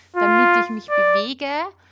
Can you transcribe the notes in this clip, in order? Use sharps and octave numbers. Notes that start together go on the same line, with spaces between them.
F4
D5